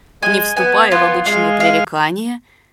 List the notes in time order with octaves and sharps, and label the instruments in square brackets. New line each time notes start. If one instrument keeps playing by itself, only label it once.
[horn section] G#3 [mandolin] G#5
[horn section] B3 [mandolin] G#5
[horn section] B3 [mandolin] F4
[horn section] G#3 [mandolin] F5
[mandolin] F5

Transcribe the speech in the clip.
не вступая в обычные пререкания,